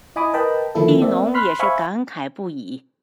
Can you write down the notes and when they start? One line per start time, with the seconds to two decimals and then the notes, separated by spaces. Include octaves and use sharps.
0.16 E4 D#5 G#5 B5 D6 D#6
0.33 A#4 B4 D#5 G5 A5 B5
0.75 D3 D#3 F3 A#3 E4 A4
1.02 A#3 C4 D5 E5
1.34 B5 C6 F6 F#6 B6
1.59 C5 E5 F5 G#5 B5 C#6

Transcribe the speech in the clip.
地农也是感慨不已。